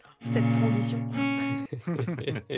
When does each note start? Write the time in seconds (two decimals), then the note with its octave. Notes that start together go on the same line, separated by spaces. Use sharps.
0.25 A#2 C#3
1.15 C#4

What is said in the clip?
Cette transition?